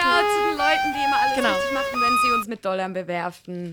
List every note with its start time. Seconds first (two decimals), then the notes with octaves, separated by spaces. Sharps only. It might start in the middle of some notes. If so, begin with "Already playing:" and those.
0.12 G#4
0.60 G5
0.95 G#5
1.41 C#5
1.97 D#6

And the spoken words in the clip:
Shoutout zu den Leuten, die immer alles Genau. richtig machen, wenn sie uns mit Dollar bewerfen.